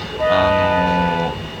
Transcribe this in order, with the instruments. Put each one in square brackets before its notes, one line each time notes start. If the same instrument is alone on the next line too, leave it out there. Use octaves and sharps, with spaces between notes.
[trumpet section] B4 A5 [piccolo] D#5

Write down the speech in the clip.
あのー